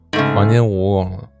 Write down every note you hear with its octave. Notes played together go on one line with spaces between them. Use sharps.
G#2 C#3 A3